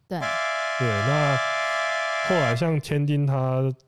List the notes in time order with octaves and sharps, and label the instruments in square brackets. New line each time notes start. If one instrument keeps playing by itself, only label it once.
[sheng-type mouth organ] D5 E5 F5 G#5 C6 D6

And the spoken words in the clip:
对对，那后来像天丁他。